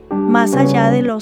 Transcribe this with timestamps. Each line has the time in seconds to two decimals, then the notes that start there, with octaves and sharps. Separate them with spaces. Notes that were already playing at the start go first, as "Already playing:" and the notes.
0.11 G3 D4 G4
0.52 C#3 G3 C#4 F#4 B4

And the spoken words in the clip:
más allá de lo